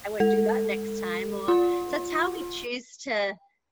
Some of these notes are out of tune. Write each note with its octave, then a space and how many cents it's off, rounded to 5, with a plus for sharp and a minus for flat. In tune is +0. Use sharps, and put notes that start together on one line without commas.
G#3 -20 A4 +20
F4 +0 F#5 -30 C6 +30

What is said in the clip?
I won't do that next time. Or, yeah. so it's how we choose to